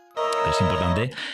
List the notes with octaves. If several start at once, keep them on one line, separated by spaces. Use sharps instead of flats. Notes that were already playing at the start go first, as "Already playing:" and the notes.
A#4 C#5 D#5 E5 B5 E6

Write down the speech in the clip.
Pero es importante